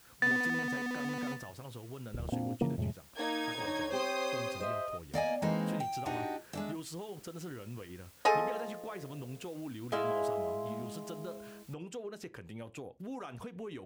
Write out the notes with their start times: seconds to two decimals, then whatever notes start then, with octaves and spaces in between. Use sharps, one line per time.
0.22 B3 A6
2.14 D1 G1
2.32 A#2 A#3 C4 D4
2.61 C#3 E3 F3 A#3
2.77 F2 A2 C3 G#3
3.17 A#3 D#4 G#6
3.59 D2 D3 C#5
3.92 C4 G4 C5 C6 D#6
4.60 C5 D#5 E5
5.14 A#3 D5 D#5 G#5
5.42 E3 G#3 A#3 C4 D#4 C5
5.80 G5
6.06 D4 D#4 F#4 G4 D#5
6.53 G#3 D4 E5
8.25 F3 G#4 A4 D#5
9.92 G#3 E4 F5